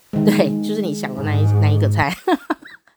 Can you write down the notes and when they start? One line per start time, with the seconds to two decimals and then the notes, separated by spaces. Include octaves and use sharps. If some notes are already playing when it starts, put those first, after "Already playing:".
0.13 D#3 G#3
1.15 G#2